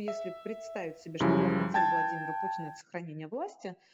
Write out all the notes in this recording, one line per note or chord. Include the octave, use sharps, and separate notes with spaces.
E5
F#2 C#3 F3 G3 E4
G5 A5 G#6 A6